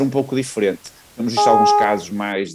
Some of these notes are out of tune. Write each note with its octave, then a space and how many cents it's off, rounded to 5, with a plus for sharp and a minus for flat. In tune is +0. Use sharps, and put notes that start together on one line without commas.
G#4 -5